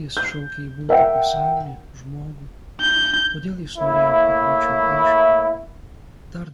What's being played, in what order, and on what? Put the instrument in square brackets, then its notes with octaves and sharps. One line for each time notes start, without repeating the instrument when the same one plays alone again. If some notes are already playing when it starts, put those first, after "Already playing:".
[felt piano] G6
A#4 E5 F#5 G5
[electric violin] G6
[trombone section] A2 A#3 E4